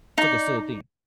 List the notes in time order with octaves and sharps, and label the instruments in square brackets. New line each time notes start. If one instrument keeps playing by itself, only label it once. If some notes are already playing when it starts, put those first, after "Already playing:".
[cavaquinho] D#4 D5